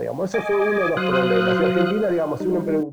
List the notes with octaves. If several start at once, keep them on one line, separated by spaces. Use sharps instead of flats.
D#5 G#5 D6
F#3 C5 F5 D#6 F#6
G3 D#4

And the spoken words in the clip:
digamos. Eso fue uno de los problemas. Y Argentina, digamos, si uno me